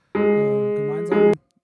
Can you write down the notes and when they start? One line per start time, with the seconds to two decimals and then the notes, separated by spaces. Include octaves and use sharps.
0.15 G#3
1.12 G#3